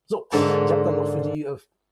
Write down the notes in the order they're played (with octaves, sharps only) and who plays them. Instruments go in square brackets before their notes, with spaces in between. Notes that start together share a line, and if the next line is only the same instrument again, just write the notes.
[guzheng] G#2 D3 A#3 A4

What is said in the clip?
So, ich habe dann noch für die äh,